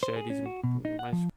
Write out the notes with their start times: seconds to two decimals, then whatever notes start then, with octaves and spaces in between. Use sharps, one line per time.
0.03 C5
0.16 G#4
0.30 C#4
0.46 F#4
0.64 B2
0.85 D#4
0.99 F#5
1.13 F3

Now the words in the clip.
séries, mais